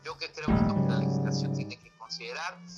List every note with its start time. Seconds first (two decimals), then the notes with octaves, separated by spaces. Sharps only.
0.48 D#1 A#1 G#2 G3 A3
0.76 C#3 F#3